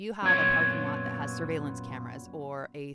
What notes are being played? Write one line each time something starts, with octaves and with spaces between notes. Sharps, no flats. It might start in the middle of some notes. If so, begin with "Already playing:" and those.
F#2 A#2 B3 C4 F4 C#5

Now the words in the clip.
you have a parking lot that has surveillance cameras or a